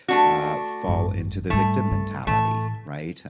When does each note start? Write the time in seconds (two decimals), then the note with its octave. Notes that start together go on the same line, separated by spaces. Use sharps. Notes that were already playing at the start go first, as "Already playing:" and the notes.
0.08 A3 D4 F#4
0.87 G#1 F#2
1.50 G#2 G3 A3
1.91 G2 D3
2.27 A2 E3 A3